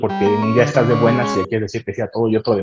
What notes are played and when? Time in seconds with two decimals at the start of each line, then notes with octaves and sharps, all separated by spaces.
0.09 G3
0.26 A#3
0.42 C#4
0.58 D3
0.75 D3
0.91 C#4
1.06 G#3
1.22 C#4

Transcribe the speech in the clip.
porque un día estás de buenas y quieres decir que sea todo y otro de